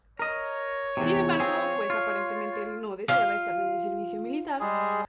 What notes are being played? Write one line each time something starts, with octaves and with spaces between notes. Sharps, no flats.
A#4 C#5 D#5
E2 G#2 C3
F3 C4 G#4
F4
F4 F5
G3 G#3 G#4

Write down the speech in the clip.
Sin embargo, pues aparentemente él no deseaba estar en el servicio militar,